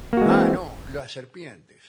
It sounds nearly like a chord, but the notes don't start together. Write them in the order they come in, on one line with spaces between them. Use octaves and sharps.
A#3 F#4 G#3 E3 C4